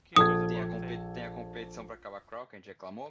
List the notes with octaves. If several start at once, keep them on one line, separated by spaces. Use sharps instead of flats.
A#1 A4 D#6 G#6